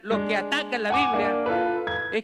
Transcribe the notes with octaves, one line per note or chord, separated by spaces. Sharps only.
G#3 D4
F#5 G#5 D6
A#3 D4
F4 A4 B4
G#6